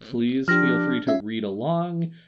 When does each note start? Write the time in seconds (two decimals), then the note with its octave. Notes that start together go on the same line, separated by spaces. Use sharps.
0.48 F3 D4 G4 F6 A#6
1.07 C#4 F4 E5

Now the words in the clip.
please feel free to read along.